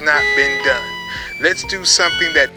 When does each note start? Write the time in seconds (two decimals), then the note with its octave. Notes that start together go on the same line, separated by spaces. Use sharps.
0.13 G#4 B6
0.61 B5
1.28 D7
1.99 C#6 F#6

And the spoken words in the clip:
not been done. Let's do something that